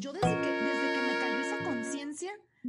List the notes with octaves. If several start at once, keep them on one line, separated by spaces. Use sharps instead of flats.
B3 C#4 F4 A#4 C#5 D#5